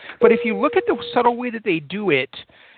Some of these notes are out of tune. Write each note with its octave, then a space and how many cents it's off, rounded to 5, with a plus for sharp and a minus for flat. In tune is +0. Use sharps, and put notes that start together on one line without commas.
A#4 +35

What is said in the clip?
But if you look at the subtle way that they do it,